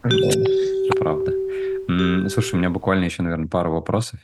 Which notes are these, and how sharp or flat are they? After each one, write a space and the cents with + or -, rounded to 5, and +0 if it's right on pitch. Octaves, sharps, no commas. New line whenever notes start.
G4 -35
G4 -20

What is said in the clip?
Да. Это правда. Слушай, у меня буквально еще, наверное, пару вопросов.